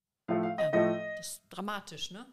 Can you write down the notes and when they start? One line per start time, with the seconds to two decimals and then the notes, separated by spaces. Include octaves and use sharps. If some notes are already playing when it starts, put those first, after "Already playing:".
0.28 A2 F3 A3 F5
0.43 F5
0.58 D#5
0.73 A2 F3 A3 D#5